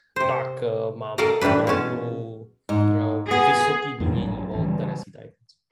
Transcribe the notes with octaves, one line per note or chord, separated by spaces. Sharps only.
C3 C5
A4 A#4 D5 D#5 F5 A#5
A2 E3 G3 D4 B4
B2 G#3 C#4 A5
G#2
B3 G#4
E2 G#2 B2 D#3
A1 G2 F#3
D#1 G#1 E3
C#3 E3 G3